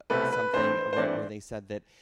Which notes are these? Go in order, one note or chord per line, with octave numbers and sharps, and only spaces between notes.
C2 B2 A3 C4 B4
B4
G2 E3 A3 C4 C5
C5
G2 E3 A3 C4 D5